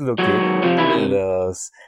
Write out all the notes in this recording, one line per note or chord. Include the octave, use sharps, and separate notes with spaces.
F#3 G#3 F#4
D#3
C3 F3 F4
E3 E4
D#3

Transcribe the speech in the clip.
lo que los,